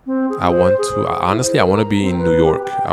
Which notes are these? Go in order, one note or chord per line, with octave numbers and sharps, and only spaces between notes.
C4
G#4
C5
G#4
E4
C5
A#4
A#5
C4
B4
G4
G5